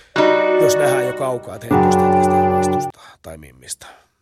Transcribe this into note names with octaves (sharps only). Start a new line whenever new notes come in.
G3 D#4 F#4 D5
F#2 C#3 D4 G5